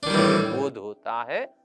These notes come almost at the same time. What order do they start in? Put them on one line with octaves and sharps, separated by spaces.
D4 D#3 G3 E3 A2